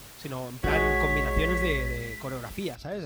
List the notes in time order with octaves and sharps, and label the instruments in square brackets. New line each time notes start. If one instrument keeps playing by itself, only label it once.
[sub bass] A#1 [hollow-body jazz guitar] G#3 F#4 [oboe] C#5 [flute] B6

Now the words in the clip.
sino en plan combinaciones de, de coreografía, ¿sabes?